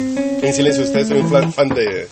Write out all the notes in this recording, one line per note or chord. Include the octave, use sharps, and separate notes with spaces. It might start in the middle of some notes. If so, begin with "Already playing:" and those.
Already playing: C4
C#4
C#4
C#4
A3
E3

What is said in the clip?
en silencio de usted, soy un fan de...